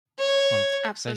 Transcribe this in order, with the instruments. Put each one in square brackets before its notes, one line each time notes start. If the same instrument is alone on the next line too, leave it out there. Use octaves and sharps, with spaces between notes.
[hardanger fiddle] C#5